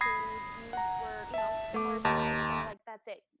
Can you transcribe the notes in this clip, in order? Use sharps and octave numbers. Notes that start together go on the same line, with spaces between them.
B5 D#6 G#6 A#6 C7
F#5 A#5
E5 A5
A3 D6
D#2 D#4 A5